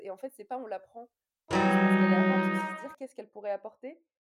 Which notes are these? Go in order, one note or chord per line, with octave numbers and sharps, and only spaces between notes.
E3 F#3 G3 D#4